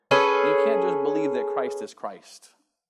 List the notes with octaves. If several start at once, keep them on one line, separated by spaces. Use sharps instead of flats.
C#4 G#4 A4 B4